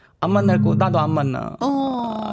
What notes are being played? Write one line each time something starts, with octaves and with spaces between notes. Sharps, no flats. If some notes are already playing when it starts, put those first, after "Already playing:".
A2
G#3
C#3
G#2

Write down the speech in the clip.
안 만날 거 나도 안 만나 어.